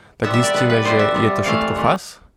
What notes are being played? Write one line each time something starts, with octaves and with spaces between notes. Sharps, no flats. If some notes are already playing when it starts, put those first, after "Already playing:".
C3 G3 B3 E5
E5
D5
C3 G3 B3 B4
B4
C3 G3 B3 C5
E5
C3 G3 B3
C3 E3 A3 F5
C3 E3 A3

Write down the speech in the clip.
tak zistíme, že je to všetko faz,